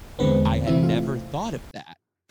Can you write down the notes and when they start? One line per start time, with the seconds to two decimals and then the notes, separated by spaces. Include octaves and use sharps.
0.19 E2 D3 G#3 B3 C4 B4
0.66 C3 E3 A3 C4 E4 E5
0.83 F4 F5